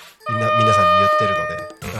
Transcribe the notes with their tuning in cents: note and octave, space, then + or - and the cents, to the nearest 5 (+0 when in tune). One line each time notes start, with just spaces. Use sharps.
D#5 -30